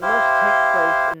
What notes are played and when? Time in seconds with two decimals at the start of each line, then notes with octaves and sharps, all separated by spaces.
0.02 E4 G4 C5 F5